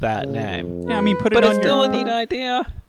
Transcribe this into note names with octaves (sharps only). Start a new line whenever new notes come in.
C#3
F2
B4
G#3 C5
C4